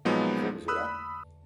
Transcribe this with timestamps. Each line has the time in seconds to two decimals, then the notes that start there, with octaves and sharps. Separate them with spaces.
0.05 A#2 F3 F#3 G#3 B3 D#4
0.68 B5 D#6 E6 F#6